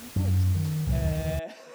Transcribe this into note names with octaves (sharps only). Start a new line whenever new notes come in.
F#2
D#3
C2 A#2 F#3
D#2
D2 E3